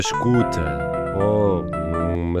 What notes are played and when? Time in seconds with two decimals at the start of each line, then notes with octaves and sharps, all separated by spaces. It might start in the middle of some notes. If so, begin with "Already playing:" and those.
0.05 A4
0.13 D2 B4
0.34 F5
0.40 C3 F3 E5
0.66 D2 F5
0.80 F5
0.93 C3 F3 E5
1.06 E5
1.20 F2 D5
1.47 D3 F3
1.73 F2 E5
1.94 D5
2.00 D3 E5